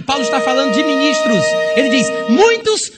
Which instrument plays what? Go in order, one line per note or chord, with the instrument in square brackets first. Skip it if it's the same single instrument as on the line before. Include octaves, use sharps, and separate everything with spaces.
[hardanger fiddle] A#4 D#5